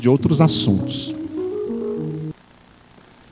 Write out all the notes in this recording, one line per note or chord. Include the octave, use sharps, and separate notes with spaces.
A#2
G#3
D#4
B2
C#4
C#4
D#4
D#4
F#4
G#4
A#3
G#4
D#3
D#3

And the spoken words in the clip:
de outros assuntos.